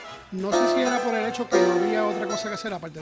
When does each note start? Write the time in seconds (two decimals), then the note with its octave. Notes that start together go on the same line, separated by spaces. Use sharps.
0.52 A3 C4 D4 D#4 F4 A4
0.85 B3 A4 G5
1.52 B3 C#4 F4 G4 A#4 B4
2.30 A4 E5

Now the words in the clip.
no sé si era por el hecho que no había otra cosa que hacer aparte